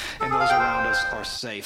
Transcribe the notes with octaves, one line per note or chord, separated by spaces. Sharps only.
A4
G#4
F5
G5
C5